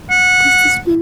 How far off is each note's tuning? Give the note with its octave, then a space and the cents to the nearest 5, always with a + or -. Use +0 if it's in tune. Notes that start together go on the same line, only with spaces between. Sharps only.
F#5 -15